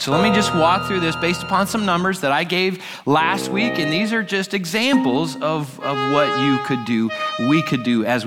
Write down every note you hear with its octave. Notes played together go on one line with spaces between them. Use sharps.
E1 B2 A#4 B4 F5 D#6 F6
C2
D#5
C4 A#5
G#4
D#5